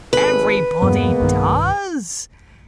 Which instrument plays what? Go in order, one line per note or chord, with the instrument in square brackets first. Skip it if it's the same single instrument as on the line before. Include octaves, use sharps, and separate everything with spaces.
[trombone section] G#1 G#4 A4 [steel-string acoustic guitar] B4
[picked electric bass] E1 G2 F#3 [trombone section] G#3 A#3 B3
[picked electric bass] B1 G2 D#3